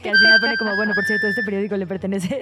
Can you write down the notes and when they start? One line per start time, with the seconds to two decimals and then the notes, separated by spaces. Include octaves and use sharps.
0.13 G6
0.41 G6
0.70 G#6
0.90 G#6
0.99 A6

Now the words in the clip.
Que al final pone como, bueno, por cierto, este periódico le pertenece.